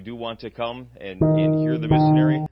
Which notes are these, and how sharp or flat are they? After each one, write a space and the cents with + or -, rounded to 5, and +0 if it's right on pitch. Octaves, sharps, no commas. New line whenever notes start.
D#3 +5
D#3 -20